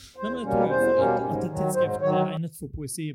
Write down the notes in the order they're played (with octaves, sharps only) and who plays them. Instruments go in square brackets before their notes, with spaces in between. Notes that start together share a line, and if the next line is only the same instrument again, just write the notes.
[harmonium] E2 C5
B2 G3 A#3 C#4
E2 C5
B2 G3 A#3 C#4
G#2
D#3 F#3
G#2 C5
D#3 F#3 C#5